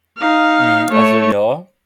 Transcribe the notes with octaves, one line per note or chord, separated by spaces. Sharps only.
D#4 F5
A3 C#5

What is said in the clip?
Mm, Also ja,